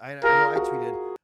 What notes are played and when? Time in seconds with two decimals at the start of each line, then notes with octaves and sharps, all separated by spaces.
0.23 F4 G#4 A#4
0.56 F#4 A#4